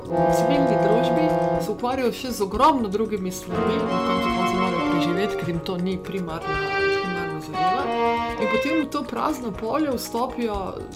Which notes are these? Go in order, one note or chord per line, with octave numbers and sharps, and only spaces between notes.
E3 F3
F2 D#3 A3 A#3 C4 F#4
C#4 C6 C#6 E6
F4
D4 F5 D6
G4
G4
F#4
A#3
C5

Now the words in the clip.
v civilni družbi, se ukvarjajo še z ogromno drugimi stvarmi, na koncu konca morajo preživeti, ker jim to ni primarna, primarna zadeva. In potem v to prazno polje vstopijo